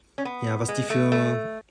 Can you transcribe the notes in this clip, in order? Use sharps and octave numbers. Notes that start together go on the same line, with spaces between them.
C#4
B3
G#3
A3
A3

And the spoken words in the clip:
ja, was die für,